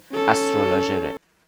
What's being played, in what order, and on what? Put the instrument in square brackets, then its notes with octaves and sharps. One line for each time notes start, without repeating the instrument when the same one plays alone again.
[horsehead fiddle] C#4 A4